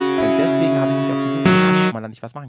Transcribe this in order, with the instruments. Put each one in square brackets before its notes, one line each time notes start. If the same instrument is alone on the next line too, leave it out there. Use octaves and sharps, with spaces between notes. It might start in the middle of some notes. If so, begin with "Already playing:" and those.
Already playing: [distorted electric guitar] C#3 [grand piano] F#4
[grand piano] E4
[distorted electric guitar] D#3 [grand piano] F#3
[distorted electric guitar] D#3